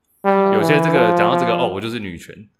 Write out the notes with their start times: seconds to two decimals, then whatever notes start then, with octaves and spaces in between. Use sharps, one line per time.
0.25 G3
0.60 E3
0.95 F3
1.32 F3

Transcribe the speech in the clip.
Uh huh. 有些这个讲到这个哦，我就是女权。